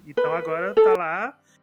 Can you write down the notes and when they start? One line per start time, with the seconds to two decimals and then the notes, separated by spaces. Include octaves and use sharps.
0.17 B4
0.77 A4